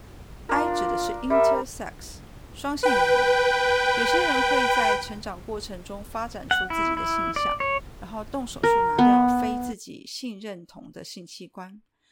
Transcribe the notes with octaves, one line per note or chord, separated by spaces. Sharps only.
D4 F4 A#4
G3 A#4 E5
B4 G5
F#5
E4
E4
D5
C#5
A#4
B3